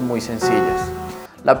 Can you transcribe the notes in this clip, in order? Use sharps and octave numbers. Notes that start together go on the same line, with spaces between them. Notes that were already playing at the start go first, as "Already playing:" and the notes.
Already playing: C3 E3 A3 E4
C3 F#3 A3 F#4